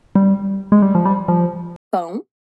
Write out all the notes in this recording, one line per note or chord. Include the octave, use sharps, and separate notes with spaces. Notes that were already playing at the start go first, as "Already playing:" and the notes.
G3
G#3
G3
F3
G3
F3